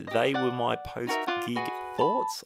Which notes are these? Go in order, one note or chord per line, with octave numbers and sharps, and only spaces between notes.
G4 D#5
D5 F#5
D#4 F#4 A#4 E5
F4 D5 F#5
F#4 G#4 B4 D#5
A5 B5